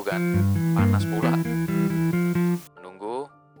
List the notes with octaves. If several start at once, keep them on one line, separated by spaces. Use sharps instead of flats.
F3
G2
E3
G2 A#3
E3
E3 B3
E3 A#3
E3 G3
E3
F3
F3